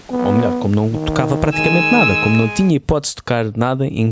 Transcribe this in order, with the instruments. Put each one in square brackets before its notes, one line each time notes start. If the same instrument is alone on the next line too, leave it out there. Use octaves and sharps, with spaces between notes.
[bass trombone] B3
D#3
[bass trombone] D#3 [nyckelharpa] G#3 G#5 [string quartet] E6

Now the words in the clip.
ou melhor, como não tocava praticamente nada, como não tinha hipótese de tocar nada em